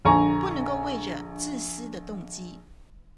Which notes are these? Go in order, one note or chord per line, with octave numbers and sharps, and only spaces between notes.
A#1 D3 G#5 A#5 C#6